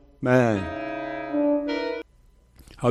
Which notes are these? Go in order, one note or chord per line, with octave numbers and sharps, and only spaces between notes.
C#3 D#4 E4
D4
D#4 E4 A#4 B4